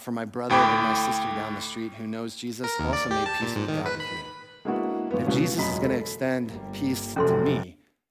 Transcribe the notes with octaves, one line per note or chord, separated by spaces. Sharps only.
D2 A2 G5 B5 D6
A#4
D#2
D5
G4
A5
A#2
G#2
D#3
B4
B5
G#3 A#3 B3 D4 E4 F#4
G#1 B3
C#2 B2 E3 C#4
E1 F#2 D#5 A#5 B5 B6
A4
G1 G3 A#3
F1 C3 F#3 C#4 A4 C6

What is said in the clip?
for my brother and my sister down the street who knows Jesus also made peace with God with me. And if Jesus is going to extend peace to me